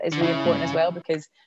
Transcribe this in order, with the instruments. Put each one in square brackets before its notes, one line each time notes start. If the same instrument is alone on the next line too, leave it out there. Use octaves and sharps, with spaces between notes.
[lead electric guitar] D3
[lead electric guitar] C#3 [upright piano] E4 E5